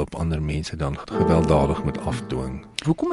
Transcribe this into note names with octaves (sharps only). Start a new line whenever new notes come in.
A2 G3 G#3 A#3 G4 A4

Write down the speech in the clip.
op ander mense dan gewelddadig moet afdwing. Hoekom